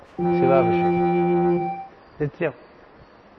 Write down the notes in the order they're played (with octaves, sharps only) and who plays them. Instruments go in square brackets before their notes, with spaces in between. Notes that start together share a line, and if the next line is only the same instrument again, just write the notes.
[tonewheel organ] F3 [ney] G5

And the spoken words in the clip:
శివాభిషేకం. నిత్యం.